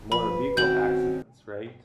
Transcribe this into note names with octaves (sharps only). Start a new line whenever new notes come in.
F3 B4 B5
D#3 C4 C#4 F#4 G6 F#7